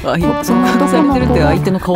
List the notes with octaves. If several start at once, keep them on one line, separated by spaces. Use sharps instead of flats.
D4
F#3
D2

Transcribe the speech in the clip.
その男の子は相手の顔。